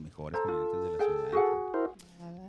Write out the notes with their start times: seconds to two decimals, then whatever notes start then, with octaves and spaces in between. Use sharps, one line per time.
0.34 A4 C5 A#5
0.48 F4
0.99 G#4 G5
1.33 F#4 G#4 F#5
1.74 E4 A#4 C5